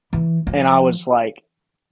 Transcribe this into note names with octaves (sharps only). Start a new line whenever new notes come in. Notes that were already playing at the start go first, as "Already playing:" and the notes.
E3
F3